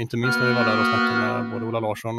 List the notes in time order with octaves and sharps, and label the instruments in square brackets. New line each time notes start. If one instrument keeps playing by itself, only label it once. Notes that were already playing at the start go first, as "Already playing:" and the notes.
[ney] A#3 [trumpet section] B3 F#4 [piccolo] F6